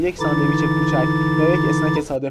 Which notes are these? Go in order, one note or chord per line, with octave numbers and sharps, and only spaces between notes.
D3 E3 D#4 E4 D6 A6